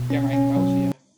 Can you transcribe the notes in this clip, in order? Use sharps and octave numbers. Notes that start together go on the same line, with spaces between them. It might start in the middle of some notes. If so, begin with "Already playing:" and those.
Already playing: B2
C#4
C#4
F#3